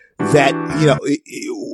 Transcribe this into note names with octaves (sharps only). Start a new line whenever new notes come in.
E3 D4 F#4 G4
D2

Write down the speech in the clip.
that, you know,